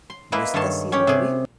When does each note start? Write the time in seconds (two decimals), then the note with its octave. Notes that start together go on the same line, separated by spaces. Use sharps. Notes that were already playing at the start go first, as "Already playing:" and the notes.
0.10 C6
0.32 G#3 A#3 E4 A#4 B4
0.54 G2 D#3 A4 C#5 A5 C6
0.92 C#4 G4 C#5
1.07 C3 G#4